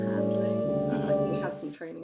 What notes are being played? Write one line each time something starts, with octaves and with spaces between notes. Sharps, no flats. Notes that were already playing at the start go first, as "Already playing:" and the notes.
Already playing: A2 G3 C#4
D5
D2 C#3 G3
D5